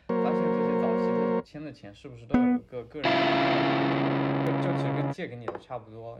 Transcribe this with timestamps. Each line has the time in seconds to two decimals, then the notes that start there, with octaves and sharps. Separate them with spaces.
0.09 F#3 A#3 A#4 C5 C#5
2.34 B3
3.05 C#3 E4 F4